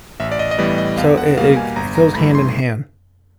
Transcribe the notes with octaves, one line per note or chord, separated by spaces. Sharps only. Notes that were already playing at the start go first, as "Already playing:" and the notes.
A1 E5
D5
D#5
D#5
A2 E3 G3 B3 D5
D#5
E2 F5
F#5
B2 G3 A#3 F5
G#5
G1 A#5
A#5
G2 E3 A3 B5
C6